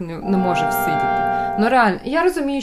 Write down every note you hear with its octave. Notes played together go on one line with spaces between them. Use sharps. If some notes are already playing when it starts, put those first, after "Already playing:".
B1 G3 A#3 E5 F5 G5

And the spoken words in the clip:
не, не може всидіти. Ну реально, я розумію,